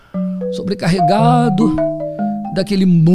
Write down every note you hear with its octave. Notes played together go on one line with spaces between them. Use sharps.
F#3
B4
F5
D#3
F#5
D#4
E5
D5
G#3
G5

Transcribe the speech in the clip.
sobrecarregado daquele